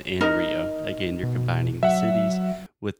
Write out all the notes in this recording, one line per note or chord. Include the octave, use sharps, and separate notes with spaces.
D#4 A#4
B2
F#3 E5 F#5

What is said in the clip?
in Rio, again, you're combining the cities with